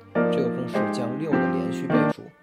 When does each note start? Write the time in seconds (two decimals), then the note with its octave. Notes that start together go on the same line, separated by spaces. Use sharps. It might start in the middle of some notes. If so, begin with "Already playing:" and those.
0.15 F3 A#3 D#4 A#4 D5
0.74 G#3 D#4 G4 C5
1.31 F3 C4 G4
1.90 D#3 A#3 D4